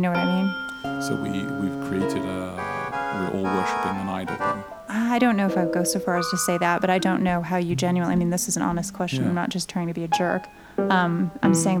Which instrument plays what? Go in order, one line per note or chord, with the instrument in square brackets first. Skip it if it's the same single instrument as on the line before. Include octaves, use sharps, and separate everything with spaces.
[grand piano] C4 A5 D7 [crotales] F6
[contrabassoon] C#3 [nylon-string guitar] F5
[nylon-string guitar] C#4 E4 A#4
[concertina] G4 G#4 B4 C#5 F#5 G5
C#4 G#4 B4 F5 G#5
A3 B3 A#4 G#5
C4 A5
A#4 B4 F#5 G5 A#5
D4 G4 B4 C5 D5
[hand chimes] E5
D6
C4 E4 B4 C5 D#5
B4
C6 D6 D#6 F#6 D7
E4 G6
[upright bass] E4
C3
A3 B3
G3
[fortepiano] G#5
G3
E3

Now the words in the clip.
know what I mean? So we we've created a we're all worshiping an idol then. I don't know if I would go so far as to say that, but I don't know how you genuinely. I mean, this is an honest question. Yeah. I'm not just trying to be a jerk. Um, I'm saying